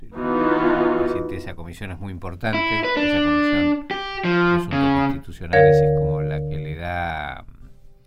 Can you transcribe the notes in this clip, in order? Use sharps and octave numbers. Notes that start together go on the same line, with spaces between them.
E3 B3 D#4 F4 F#4
E4
B4
D4
G4
F3
C#3
D2 D3 A#4 C#5 F5 G#6